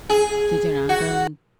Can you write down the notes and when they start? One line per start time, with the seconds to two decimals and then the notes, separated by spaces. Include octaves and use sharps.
0.10 G#4
0.89 F#4